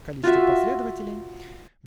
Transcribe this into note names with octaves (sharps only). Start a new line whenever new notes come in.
F4 F#4 E5